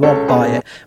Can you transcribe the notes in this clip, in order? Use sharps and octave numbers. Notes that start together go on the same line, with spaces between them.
C#2 A4 C#5
B2 G#4 B4